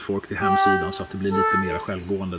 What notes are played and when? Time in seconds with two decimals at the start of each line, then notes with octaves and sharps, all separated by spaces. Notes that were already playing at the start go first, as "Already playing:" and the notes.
0.41 G4
1.32 A4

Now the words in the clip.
folk till hemsidan så att det blir lite mer självgående